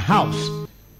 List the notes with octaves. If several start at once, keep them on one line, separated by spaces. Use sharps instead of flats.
D#3 G#3
G#3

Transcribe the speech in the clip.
house.